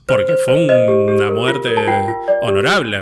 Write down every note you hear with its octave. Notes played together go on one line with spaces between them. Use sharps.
C5
C5
C5
C5 D#5
G4
G4
A#4
F4
A#4
A5
F4 G5
F4
D5
G4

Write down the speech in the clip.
Porque fue una muerte honorable.